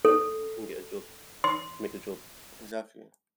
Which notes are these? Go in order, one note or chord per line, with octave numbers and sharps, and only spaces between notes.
A4
C6